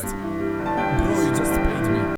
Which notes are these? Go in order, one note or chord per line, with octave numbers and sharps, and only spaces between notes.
G2
E3
G3
G1
A5
G2 G5
E3
G3
G1
G2 G5
E3
G3